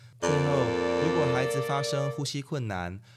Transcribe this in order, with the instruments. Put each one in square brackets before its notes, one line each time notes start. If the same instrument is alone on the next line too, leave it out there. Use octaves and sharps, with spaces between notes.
[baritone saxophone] F2 [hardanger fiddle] A#3 A4 [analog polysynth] D5